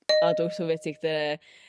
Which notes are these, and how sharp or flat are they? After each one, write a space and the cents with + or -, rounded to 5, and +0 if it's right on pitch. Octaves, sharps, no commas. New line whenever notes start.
D#5 -20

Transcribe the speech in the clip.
ale to už jsou věci, které